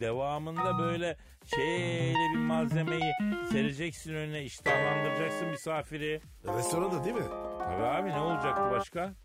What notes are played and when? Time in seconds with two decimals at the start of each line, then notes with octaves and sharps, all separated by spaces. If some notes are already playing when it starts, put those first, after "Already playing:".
0.57 B2 F#3 A#5 D#6
1.53 A#4
1.76 B1
2.00 C3
2.15 A#5
2.34 A#3
2.71 D#3
2.87 F4
3.01 F#5
3.20 G#3
3.32 F4
3.51 A3
4.66 D#3 G#3 C#5 A5 B6
6.47 F3
6.65 G#3
6.82 G#4
7.14 D6
7.31 D#5
7.44 D#5
7.60 F#4
7.78 D3
8.13 G#3
8.29 F5
8.43 G4
8.56 G3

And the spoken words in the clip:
Devamında böyle şeyle bir malzemeyi sereceksin önüne, iştahlandıracaksın misafiri. Restoranda değil mi? Tabii abi ne olacaktı başka?